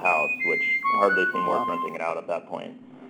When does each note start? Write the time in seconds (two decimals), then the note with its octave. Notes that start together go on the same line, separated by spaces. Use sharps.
0.05 D#7
0.40 C7
0.84 C#6
1.09 F#6
1.34 C6